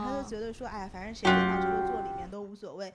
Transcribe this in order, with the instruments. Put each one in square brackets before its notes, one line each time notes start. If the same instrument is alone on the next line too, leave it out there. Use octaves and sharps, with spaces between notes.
[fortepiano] F#2 F#5 [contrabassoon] F#3 [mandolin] F4 G4